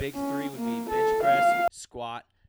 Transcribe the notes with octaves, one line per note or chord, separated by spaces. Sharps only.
C#4
A#3
A4
F5